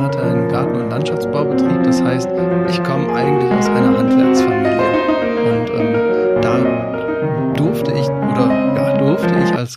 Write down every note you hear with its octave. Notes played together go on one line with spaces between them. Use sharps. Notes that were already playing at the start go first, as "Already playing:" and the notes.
Already playing: C#3
A#4
F3
A#3
A#2
D#4
A#3
F#3
A#4
A#2
F#3
C4
F3
C4
C4
F#3
F#3
F3
F3
F3
F4
A#3
G#4
F#4
F#4
G#3
A#4
C4
C4
C4
F#4
F4
F4
D#5
C5
D#4
D#4
A#3
A#3
A#3
A#3
D#4
A#4
F#3
F#3
A#2
C4
D#5
D#5
A#4
D#4
D#3
C3
A#2
A#3
C#3
C#3
C#4
G#3
C4
D#5
C#3
C#4
G#3
A#4
F3
G#3